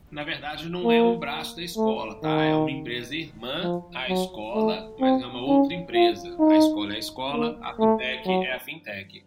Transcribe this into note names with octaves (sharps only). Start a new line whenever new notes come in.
A#3
A3
D#3
F3
F#3
A3
C4
C#4
F4
D#4
A#3
A3
F#3